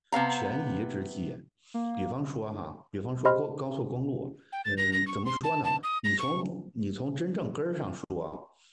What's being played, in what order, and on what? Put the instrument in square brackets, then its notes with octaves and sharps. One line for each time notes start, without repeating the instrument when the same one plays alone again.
[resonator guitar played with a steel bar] C3 B3 F5 A#5
[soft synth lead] A#3
[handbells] G4 C5 D#5 B5 C6 F6
[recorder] G5
A6
A#6
A#6
C#6
C6
A5
A5
D#6
A#6
C#6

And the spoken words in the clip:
权宜之计。比方说哈，比方说高高速公路，嗯，怎么说呢？你从你从真正根儿上说，